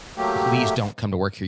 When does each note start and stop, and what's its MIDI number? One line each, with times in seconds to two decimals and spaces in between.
0.17 0.74 54
0.17 0.74 57
0.17 0.74 58
0.17 0.74 67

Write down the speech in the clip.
please don't come to work here.